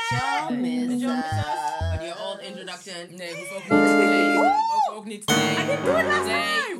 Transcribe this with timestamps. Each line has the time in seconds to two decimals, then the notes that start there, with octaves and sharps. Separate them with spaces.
0.11 B2
0.24 F#5
0.50 B3
1.32 G#2
1.48 A5
1.81 F2
3.71 G#3 D4 A4 F5
5.28 A2 D3 D#3 A3 A#3 F#5 C6
5.83 F#2 G3 C#4